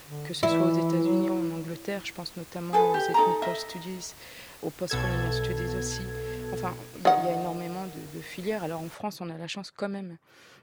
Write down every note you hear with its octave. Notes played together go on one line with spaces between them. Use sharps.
D3
E3 E4
F#3
G#4 A4 B4
G4
D#4 A4 A#5
D#5 E5
B1 B2 A4 G#6
D#3 F#5